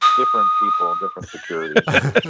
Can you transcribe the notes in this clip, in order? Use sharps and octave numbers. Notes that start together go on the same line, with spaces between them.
D#6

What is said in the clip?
different people, different security.